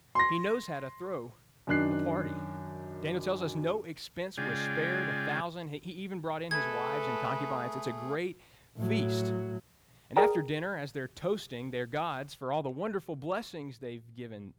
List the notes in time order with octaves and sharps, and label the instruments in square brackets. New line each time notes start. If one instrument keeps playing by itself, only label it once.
[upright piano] C6 A#6
[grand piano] F#2 D#3 D4 F#6 C7
[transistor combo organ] C#3 G#3 F4 D5 G5 G#5
[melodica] A3 G#4 [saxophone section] A4 [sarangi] B4 [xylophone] G#6
[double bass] A2 F#3
[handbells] G#4 A#4 D5 G5 A#5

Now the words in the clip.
He knows how to throw a party. Daniel tells us no expense was spared, a thousand. He even brought in his wives and concubines. It's a great feast. And after dinner, as they're toasting their gods for all the wonderful blessings they've given